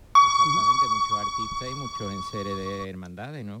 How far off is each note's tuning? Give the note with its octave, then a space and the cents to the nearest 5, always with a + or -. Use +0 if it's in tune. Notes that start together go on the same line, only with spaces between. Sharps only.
C#6 +30